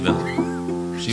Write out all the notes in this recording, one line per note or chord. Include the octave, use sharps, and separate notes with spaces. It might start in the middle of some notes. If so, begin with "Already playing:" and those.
Already playing: C3
F2
F2
F3